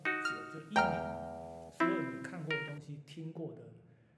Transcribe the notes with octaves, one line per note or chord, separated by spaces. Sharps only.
D#4 F#4
F6
E2 G5 A#5 F6
C4 E4
A#4